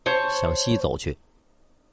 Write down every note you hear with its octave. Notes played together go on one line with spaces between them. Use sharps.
C5 C#5 A5